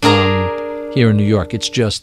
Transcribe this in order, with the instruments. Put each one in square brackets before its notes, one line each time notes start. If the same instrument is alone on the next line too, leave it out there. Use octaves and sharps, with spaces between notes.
[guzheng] D4 G#4 A#4 A#5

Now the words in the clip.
um, here in New York. It's just